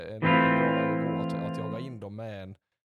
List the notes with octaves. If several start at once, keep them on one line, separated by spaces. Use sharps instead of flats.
E3 A3 C4 E4 F4